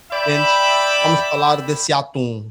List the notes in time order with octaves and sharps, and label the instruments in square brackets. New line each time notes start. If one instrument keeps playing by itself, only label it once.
[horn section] D5 E5 G5 B5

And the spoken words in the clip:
entendes? Vamos é. falar desse ato 1.